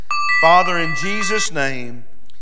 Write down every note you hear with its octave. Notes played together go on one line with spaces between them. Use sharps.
D6
B6
B6
D6
B6
G6
D6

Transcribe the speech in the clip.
Father, in Jesus' name,